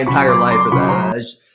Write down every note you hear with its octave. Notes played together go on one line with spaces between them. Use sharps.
C#3 F#3 B5 C#6
C6 D6
C6 D6
C#3 F#3 B5 C#6
A#5 C6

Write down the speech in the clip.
entire life for that. I, just,